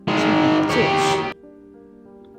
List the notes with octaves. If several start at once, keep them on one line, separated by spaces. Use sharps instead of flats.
D#3 G#3
G4 C#5